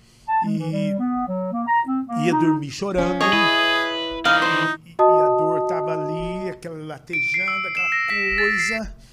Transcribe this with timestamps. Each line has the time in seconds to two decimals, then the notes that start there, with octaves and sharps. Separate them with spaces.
0.28 A5
0.43 G#3
0.58 E3
0.71 G3
0.99 B3
1.27 F#3
1.52 A#3
1.67 A#5
1.86 C4
2.07 A#3
2.31 D#4
2.98 F3 C#4
3.21 G#4 C#5 D#5 G#5
3.33 E4 B4
4.25 D3 E3 D#4 F5
4.42 C5
4.99 F#4 D#5 A5 D#6
7.13 D7
7.34 C7
7.48 E6
7.77 E7
7.92 A#6
8.10 B6
8.38 A6
8.59 C7